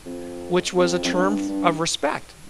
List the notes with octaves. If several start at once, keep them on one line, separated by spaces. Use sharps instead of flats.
F2
F2
F2
G2
G2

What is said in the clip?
which was a term of respect.